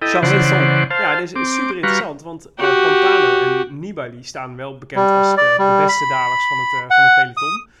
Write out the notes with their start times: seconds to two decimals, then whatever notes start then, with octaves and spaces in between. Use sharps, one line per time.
0.02 E4 A4 D#5 G5
0.23 C#3 E3 C5 D5 F#5
0.90 C5 F5 A5
1.36 C4 D6
1.83 G3 F#4 B4 F5 A#5 C#6
2.59 F#4 G4
4.96 G3
5.38 D5
5.59 G3
5.89 B5
6.91 F#5
7.37 D#6